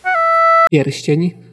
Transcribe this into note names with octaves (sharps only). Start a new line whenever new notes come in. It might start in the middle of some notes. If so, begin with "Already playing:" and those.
F#5
E5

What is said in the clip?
pierścień